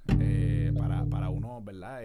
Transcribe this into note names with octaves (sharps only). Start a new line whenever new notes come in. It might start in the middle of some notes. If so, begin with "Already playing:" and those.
A1 D3